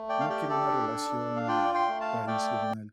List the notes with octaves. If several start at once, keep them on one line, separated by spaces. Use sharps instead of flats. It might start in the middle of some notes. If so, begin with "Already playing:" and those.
Already playing: A3
D5 G5
F5
G4 D5 G5
A4 D5
D4
D4
F5
F4 D5 G5
G5 C6
A3
F5 A5
A3 D5 G5